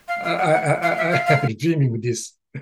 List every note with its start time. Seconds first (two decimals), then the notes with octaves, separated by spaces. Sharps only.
0.08 F5
0.24 F5
0.38 F#5
0.52 F#5
0.83 F5
0.97 E5
1.11 F5
1.26 F5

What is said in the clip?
I, I, I, am dreaming this.